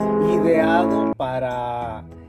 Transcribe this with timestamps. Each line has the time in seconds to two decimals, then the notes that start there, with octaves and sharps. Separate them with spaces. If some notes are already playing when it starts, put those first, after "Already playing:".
Already playing: C3 E3 G#3
0.50 A3 C#4 E4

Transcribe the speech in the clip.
ideado para,